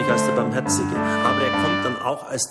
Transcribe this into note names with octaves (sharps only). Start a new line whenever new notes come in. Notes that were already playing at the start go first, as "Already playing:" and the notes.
Already playing: D3 C5
A3
D3
G2
A3 D5
G2
G2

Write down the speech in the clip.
ich als der Barmherzige. Aber er kommt dann auch als